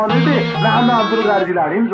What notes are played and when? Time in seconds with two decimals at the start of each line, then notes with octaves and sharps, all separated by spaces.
0.10 E3 A#3
0.24 B3
0.32 A#3
0.54 D#3 G#4
0.76 F#4
0.99 E4
1.21 F#4